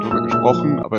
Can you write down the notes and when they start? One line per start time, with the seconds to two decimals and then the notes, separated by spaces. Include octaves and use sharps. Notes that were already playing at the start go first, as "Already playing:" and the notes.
Already playing: G#3 D#6
0.11 A#2 E6
0.31 A#2 E6
0.52 F3